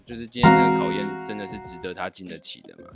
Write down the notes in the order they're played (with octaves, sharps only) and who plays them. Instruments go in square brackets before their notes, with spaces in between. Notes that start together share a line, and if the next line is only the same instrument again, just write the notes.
[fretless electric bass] E3 G#3 C4 [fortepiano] F#4 F5 A#5